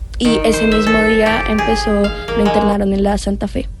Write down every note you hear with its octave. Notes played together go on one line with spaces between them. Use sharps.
D#3
C5
E5
A4
G4
G#4
F5
A#3
G#3